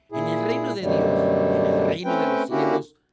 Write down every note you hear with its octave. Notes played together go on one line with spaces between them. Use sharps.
A#2 E4 G#4
F#2 B2 D3 F#3 G3 A3
A3 C4 C#4 B4 G5
D3 A#3 C#4 E4 F#4 G4